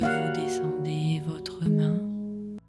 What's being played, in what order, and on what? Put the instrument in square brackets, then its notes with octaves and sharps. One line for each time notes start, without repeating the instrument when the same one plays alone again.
[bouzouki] F#3 G3 F#4 [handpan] A#3 F5 F#5
[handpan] G#3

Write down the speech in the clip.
vous descendez votre main,